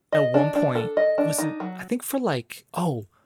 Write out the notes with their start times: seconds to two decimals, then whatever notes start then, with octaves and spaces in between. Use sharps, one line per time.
0.12 D#5
0.34 D4
0.55 D4
0.75 A4
0.97 D#5
1.18 D4
1.38 D#4
1.60 F#3